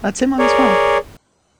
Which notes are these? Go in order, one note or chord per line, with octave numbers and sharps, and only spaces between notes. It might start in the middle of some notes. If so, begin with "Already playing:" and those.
G#4 A#4 C#5 D5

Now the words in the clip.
Erzähl mal, wie es war.